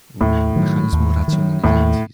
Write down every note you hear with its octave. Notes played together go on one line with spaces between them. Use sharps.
D#2 A2
D#3 F#3
D#2
D#3 F#3
D#2 A2